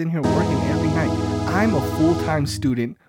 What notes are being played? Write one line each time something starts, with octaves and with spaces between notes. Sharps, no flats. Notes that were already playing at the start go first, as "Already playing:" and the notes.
E2 G#2 B3 D#4 E4 G#4